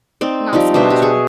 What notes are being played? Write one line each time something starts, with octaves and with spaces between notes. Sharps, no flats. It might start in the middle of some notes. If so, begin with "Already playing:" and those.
C4 D#4 D5
F3 G3 D#4 D5
B2 D4 C5 E5
G4
G#4 C#6